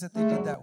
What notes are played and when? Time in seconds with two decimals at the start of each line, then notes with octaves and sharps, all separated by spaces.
0.15 G#3 A3
0.31 F#3